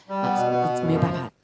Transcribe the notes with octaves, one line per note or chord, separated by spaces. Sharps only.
G3
B3
B2
B3
B2
F#2
F3